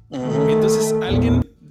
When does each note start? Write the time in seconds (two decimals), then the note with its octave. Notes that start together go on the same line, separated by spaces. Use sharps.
0.23 D#3 A3
1.07 A#1 E2